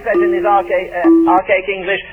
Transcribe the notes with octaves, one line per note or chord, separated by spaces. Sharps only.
F4
E4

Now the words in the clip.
says in his uh, archaic English.